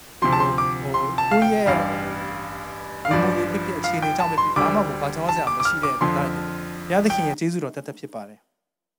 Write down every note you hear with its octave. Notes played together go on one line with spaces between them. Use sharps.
D2 C3 F3 C6
A5
C6
D6
C6
A5
F5
G5
A1 G2 G3 F5
F5
A1 G2 F3 D5
F5
G5
A5
C6
D2 D3 G3 D6
A5
D6
D6
F6
D6
F2 D3 F3 C6
G5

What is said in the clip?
ဟိုဟိုကိုယ့်ရဲ့ဟိုလူမှုရေးဖြစ်ဖြစ်အခြေအနေကြောင့်ပဲဖြစ်ဘာမှကိုဘာချောစရာမရှိတဲ့လူသားတွေဖြစ်တယ်ဘုရားသခင်ရဲ့ကျေးဇူးတော်တသက်ဖြစ်ပါတယ်